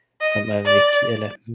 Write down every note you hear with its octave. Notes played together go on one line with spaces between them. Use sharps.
D#5
D5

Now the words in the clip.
som övervikt, eller,